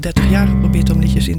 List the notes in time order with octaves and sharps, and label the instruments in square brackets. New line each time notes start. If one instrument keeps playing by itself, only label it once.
[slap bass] C2 A2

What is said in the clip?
30 jaar geprobeerd om liedjes in